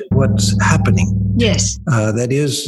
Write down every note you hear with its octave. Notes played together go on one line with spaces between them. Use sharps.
C2 G#2 F#3 G#3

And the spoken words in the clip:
what's happening. Yes. Uh, that is,